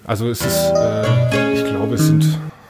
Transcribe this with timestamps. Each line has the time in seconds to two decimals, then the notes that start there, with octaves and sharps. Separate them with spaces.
0.40 E2 G3
0.75 D#5
1.03 B2 D4 C#5
1.32 C#4 G#4 C#5
1.99 D#3